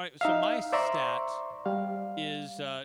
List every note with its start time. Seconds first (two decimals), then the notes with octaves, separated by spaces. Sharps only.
0.21 D#4 E5 F5
0.72 C5 D5 E5 A#5 C6 C#6
1.66 G3 F5